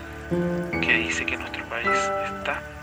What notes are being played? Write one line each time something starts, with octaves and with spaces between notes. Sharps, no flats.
F3
E2 C#7
G3 E6 B6